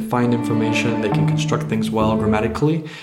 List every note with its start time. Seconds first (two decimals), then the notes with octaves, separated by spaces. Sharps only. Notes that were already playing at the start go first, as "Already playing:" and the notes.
0.20 A2 D4
1.12 D#3
1.63 A1
2.01 D#2 G#2 A3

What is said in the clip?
find information. They can construct things well grammatically.